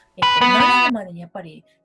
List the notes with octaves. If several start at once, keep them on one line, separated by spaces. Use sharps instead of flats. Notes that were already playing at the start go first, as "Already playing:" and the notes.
B4
B3
B3